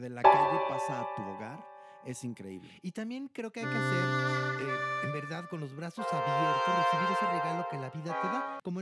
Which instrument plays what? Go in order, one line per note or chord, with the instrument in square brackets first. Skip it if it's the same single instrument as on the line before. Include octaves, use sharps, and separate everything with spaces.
[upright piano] G4 C#5 D5 G#5 A5 B5
[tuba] C3 [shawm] D4
[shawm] D5
[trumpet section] G4 A4 A#4 C5 F5
C#4 G#4 B4 C#5 D#5 G5